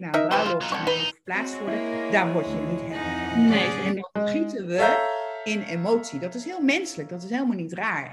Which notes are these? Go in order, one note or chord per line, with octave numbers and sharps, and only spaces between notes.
D#4 A#4 E5
E3 F#3 G3 C4 C5
F4
F#3 D#4
C2 D3 C#6
E2 D#4 B4
G#3 C4 F#4 C#5
A#3 E4
D2
F2 D#4 F#5 G#5
F#2 A#2 D3 C#4 G#4 D5
G#3
A4 C#5 E5 F5 A#5 G6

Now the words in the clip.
naar een bruiloft en hij moet verplaatst worden, daar word je niet happy van. Nee, en dan schieten we in emotie. Dat is heel menselijk, dat is helemaal niet raar.